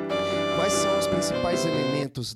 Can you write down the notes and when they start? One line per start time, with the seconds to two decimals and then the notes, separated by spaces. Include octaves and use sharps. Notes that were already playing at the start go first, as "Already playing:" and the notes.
Already playing: E3 G3 D4
0.10 F#2 D5
0.30 E3 G3 D4
0.51 F#2
0.71 E3 G3 D4
0.91 F#2
1.12 E3 G3 D4
1.32 B2 C5
1.52 G3 B3 E4
1.72 B2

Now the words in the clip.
Quais são os principais elementos